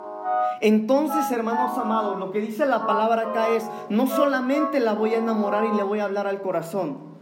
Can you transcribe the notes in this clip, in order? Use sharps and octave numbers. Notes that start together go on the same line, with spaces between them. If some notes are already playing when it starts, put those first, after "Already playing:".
Already playing: G#3 D#4 F#4
D#5 F#5
E5 G#5
C4 D#4 F#4 F#5 A5
A4 C#5
G#3 C#4 F#4 C5 D#5
C#5 E5
C#5 E5
G#3 C4 F#4
G#4 C5